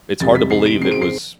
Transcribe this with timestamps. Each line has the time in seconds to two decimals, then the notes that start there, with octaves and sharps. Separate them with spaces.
0.20 F2 C3 G#3 A6
0.35 B6
0.50 C7
0.66 D7
0.81 G#2 G#3 C4 C7
0.91 D7
1.02 C7